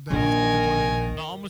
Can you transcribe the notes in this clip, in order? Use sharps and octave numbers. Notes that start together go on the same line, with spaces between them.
A#1 D#3 A#4 G#5